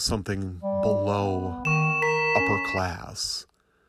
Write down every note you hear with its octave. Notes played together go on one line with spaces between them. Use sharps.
G3
B3
D#3 C#6 E7
A#4 B6 E7
C#4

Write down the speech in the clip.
something below upper class,